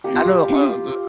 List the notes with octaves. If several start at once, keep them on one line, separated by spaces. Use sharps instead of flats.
A#3 G4
F4
G4
F4
F4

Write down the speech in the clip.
Alors, euh, de-